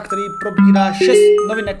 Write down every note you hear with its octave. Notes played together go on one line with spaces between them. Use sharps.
E6
A6
G3
G5
F#4
G#4
D#6
G6